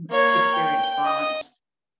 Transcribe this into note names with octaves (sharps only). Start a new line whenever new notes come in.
A#3 C#5
G5
D#5 D#6